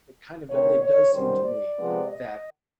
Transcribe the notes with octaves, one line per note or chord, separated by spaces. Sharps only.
D2 C3 D#3 C#5
C#5
F#2 D#3 G3 C5
D5
C3 F3 G#3 B3
D#5